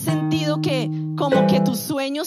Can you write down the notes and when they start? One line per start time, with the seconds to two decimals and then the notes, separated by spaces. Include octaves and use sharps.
0.08 D#3
1.32 E3 G3 A4 B4 C5